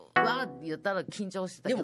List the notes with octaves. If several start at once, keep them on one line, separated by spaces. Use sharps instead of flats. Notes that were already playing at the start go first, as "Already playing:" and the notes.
E3 B3 F#4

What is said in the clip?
わーって言ったら緊張してたけど。